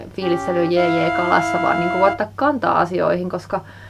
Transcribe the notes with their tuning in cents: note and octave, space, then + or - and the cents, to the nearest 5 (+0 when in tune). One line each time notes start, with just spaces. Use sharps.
C#4 +0 G4 +0
E4 +0 F5 +10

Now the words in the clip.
fiilistelyä jee jee kalassa, vaan niin voi ottaa kantaa asioihin, koska